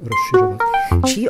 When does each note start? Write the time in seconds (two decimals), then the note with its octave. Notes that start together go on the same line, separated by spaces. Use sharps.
0.12 C6
0.34 F#4
0.60 A#4
0.74 G5
0.91 F2
1.04 C4